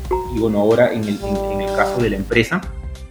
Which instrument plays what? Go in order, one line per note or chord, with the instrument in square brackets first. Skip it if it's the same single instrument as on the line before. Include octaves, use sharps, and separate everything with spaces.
[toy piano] F#4 A#5
[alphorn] G3